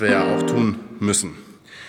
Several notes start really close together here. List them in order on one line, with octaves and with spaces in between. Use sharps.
B3 G4 D4 E3 A#4